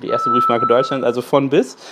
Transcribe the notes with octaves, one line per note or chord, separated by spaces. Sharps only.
E6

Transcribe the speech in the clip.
Die erste Briefmarke Deutschlands, also von bis.